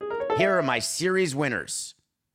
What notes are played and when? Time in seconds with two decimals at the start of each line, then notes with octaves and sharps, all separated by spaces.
0.01 G#4
0.10 A#4
0.20 C#5
0.30 A4
0.39 E5